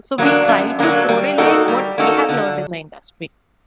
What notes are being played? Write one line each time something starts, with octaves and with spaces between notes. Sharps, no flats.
F#3 A#3 D4
F#2
F#3 A#3 D4
G3
A#3 D#4 F#4 A4
G3
A#3 D#4 F#4 A4
D3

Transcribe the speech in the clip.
So we try to correlate what we have learned in the industry.